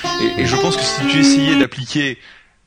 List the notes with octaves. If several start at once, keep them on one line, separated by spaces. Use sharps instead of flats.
F4
G4
A3
C#4
C#4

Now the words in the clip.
et, et, mm. je pense que si tu essayais d'appliquer